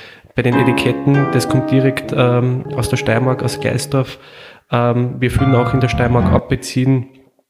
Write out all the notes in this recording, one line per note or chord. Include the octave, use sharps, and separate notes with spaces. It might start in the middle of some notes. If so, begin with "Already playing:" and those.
C#2 C#3 C5
E2 G4
D#4
A2
D3 G#4
A#2 B3 F5 D6
D1 A1 F#2
D#1 A1 D3
F2 A2 C3 D#3 F#3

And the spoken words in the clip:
bei den Etiketten, das kommt direkt ähm, aus der Steiermark, aus Gleisdorf. Ähm, wir füllen auch in der Steiermark ab, beziehen